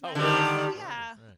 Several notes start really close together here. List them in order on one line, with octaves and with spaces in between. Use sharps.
D3 G3 D#3